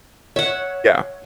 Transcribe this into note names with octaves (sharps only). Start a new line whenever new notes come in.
C#5 E5 F#5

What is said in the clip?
Yeah,